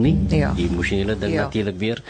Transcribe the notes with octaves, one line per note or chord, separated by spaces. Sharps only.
C#2 F#2 D#3 G3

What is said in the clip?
nie. Ja. Die emosionele ding ja. natuurlik weer.